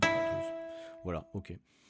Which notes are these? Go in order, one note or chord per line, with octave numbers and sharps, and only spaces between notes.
E4